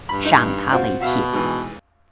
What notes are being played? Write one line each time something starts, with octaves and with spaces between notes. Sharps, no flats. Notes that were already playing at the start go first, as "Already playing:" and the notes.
G2 B5
D#4
C4 F4 F#4
B2 F#4 E5 F5
G#2 E3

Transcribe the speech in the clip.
赏他为妾。